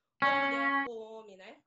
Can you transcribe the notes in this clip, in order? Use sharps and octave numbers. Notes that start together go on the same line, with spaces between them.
C#4